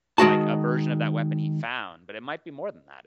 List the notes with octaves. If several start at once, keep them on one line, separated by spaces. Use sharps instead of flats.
D#3 G#3 F#4 A5